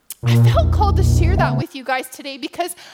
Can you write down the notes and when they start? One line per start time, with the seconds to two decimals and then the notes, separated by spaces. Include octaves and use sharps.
0.23 A#2
0.52 A#1 E2
1.38 C#3 A3 B3